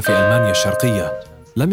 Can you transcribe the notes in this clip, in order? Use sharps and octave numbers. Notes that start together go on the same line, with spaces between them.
C5 D#5 G6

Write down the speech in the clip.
في ألمانيا الشرقية. لم